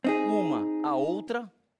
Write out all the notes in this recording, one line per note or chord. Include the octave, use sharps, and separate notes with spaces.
C4 D#4 G#4